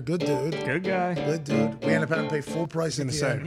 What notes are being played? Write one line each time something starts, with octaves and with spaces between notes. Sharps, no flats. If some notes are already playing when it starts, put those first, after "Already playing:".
D3 G3 D4
D3 G3 D4
D3 G3 A#3
D3 G3 A#3
A2 G3 A#3 D4 F4
A2 G3 A#3 D4 F4
D3 A3 C4
D3 A3 C4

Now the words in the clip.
Good dude. Good guy. Good dude. We ended up having to pay full price In the say end.